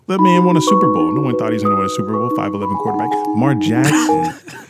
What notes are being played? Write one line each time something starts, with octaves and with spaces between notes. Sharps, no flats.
D#4 B5
F#4
D#4
B4 C#6
D#4
D#4
F#4
B4
D#4
B4 D#6
B4
F#4
B4 C#6
D#4
B4
D#4 B5
G#5
G#4
F#5
D#4 G#5
G#4 G#5
D#4
D#4
D#4
D#4
D#4
A#4 G#5